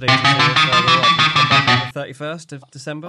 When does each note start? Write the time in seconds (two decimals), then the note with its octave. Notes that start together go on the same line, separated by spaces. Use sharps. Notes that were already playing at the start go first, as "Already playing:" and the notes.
0.08 C3
0.25 C#3
0.39 D3
0.57 D#3
0.73 F3
0.88 E3
1.04 E3
1.19 D#3
1.36 D3
1.52 C#3
1.68 B2